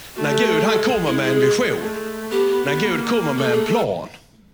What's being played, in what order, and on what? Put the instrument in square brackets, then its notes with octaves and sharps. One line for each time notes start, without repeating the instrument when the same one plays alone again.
[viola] A3 [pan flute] F#4
[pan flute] G4
G4
G#4
[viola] G#3 [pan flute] A4
[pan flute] G#4
E4
G#4
[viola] A3
[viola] B3 [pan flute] G4
[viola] A#3
[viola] A3 [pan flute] A4
[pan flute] G#4
A4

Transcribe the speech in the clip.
När Gud han kommer med en vision, när Gud kommer med en plan,